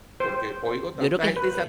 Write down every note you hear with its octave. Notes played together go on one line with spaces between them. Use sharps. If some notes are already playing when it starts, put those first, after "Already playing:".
C5
B4